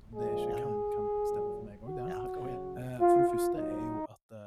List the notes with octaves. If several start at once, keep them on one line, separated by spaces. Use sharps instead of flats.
A#2 F3 G#3 G#4
A#2 F#3
F#4
C#3 F#3
F4
F4
A#2 F#3 D#4